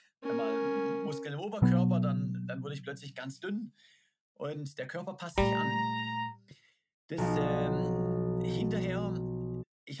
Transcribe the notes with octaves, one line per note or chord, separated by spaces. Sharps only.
C#4 A#4
B2 F#3 B3
A#2 G3 A3 A#5
B1 F3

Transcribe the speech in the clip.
einmal Muskeln im Oberkörper, dann, dann wurde ich plötzlich ganz dünn. Und der Körper passt sich an. Das ähm, hinterher, ich